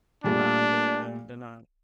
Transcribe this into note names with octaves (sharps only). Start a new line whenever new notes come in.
A#2 G3 A3 D4